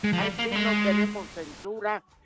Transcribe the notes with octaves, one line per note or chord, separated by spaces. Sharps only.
G#3
F3
G3
A#3
G3
G#3